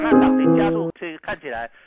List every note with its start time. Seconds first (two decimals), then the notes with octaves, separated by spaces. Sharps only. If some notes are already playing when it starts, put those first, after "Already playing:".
Already playing: D#4
0.11 C4 G#4
0.44 E3